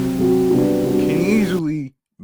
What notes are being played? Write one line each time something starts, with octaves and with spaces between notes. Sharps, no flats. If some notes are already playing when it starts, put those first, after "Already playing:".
Already playing: C3 F#3 C4 F#4
C3 F#3 C4 F#4
C3 G3 B3 D4 F#4
C3 G3 B3 D4 F#4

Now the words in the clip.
can easily